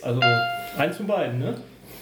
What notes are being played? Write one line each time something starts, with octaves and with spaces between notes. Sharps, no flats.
F5